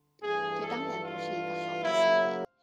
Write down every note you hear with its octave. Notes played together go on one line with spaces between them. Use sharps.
G2 E3 A3 G#4
A4
F4
C#3 F#3 A#3 E4